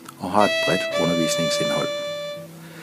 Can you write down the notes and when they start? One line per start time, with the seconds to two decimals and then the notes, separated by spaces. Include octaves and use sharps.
0.38 E5
0.93 D5